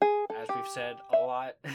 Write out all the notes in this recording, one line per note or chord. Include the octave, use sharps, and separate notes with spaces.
G#4
A4
G4
E5